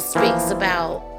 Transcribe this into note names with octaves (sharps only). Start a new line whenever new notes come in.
E3 F3 A#3